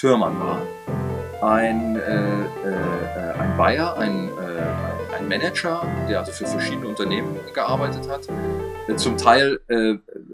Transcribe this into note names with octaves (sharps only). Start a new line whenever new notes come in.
G2 F3 C4 G4
A4
B4
A4
F2 C3 G3 B3
A4
B4
F5
E2 D3 A3 E4 F5
G5
F5
E5
D5
E5
C3 E3 A3 D5
C5
A4
G4
E2 D3 F3 B3 A4
C5
D5
F5
E5
F2 C3 F3 A3 E4 D5
B4
B4
D3 A3 C4 E4 B4
B4
C5
D5
F2 C3 F3 A3 E5
E5
D5
C5
B4
A4
G2 D3 G3 B4
C5
D5
F5
F2 C3 E3 G3 F5
E5
E5
D5
A2 F3 C4 E4 E5
E5
C5
D5
C5
G2 E3 G3 D4 C5
B4
E2 C3 G3 C4 A4
A4
G4
F2 E3 G3 G4
G4
A4
A4
F2 E3 G3 C4 B4
G4
A4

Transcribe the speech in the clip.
Hörmann war. Ein, äh, äh, ein Bayer, ein, äh, ein, ein Manager, der also für verschiedene Unternehmen gearbeitet hat. Äh, zum Teil äh,